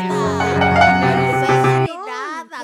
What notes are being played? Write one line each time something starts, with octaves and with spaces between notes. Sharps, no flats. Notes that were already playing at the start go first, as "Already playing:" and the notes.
Already playing: F#3
C#3
F#2
C#3 F#5
F#2
F#5
F#2 F5
F#5
F#2
C3
C3
C3
C3
C3